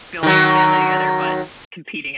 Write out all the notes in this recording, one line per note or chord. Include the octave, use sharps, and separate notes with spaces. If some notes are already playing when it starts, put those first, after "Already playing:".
D#3 F#3